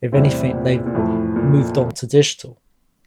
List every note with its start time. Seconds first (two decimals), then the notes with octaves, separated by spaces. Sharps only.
0.12 E2 A2 C3 G3 C4 E4
0.53 A#2
0.86 A#2
0.95 F2 A2 E3 A3
1.36 A#2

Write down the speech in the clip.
If anything, they've moved on to digital.